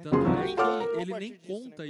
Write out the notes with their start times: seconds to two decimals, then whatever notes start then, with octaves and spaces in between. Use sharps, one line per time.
0.12 F#1 C#3 F3 G#4 C6
0.24 C2 F3 F#3 D#4
0.37 F#4 G4
0.57 F4 A4 C#5 F#5 D6 F6
0.80 A#4